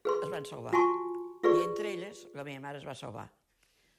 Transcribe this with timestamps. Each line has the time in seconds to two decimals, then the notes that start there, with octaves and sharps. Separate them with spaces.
0.05 G#4 B4 C6
0.73 F4 F#4 G#5 A5 C6 C#6
1.43 F4 G4 G#4 B4 D5 C#6